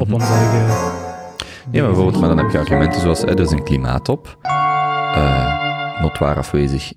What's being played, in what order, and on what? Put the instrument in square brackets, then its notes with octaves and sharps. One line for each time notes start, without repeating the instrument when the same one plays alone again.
[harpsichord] F3 A#3 B3 D#4 G4 C5
C#3 F#3 G#3 D#4 E4
F2 D3 C#4 C5
[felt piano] G1 D#2
D3 D#3 F#3 A3 B3 C#4
C#4 C6 G6 A#6
A#1 G#4 C#5 F5 F#5 B6
G2 A#2 A#3 A#4
G1 B5
[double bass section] D3 [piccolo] F5 [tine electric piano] F#5 C#6